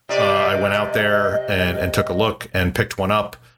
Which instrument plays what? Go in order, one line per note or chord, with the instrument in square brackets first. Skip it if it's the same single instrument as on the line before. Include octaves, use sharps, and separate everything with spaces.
[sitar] C3 D5 [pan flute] D#5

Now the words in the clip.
Uh, I went out there and, and took a look and picked one up.